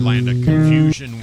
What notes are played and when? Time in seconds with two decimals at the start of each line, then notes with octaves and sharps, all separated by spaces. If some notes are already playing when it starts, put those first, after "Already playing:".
Already playing: B2
0.47 D#3